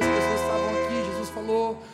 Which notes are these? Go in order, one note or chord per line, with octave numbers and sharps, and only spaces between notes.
E2 E4 C5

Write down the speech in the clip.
as pessoas estavam aqui, Jesus falou: